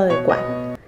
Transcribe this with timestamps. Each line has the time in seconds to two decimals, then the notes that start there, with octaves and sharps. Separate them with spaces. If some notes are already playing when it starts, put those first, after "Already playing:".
0.10 B2 C#5
0.29 B3 D#5
0.48 B2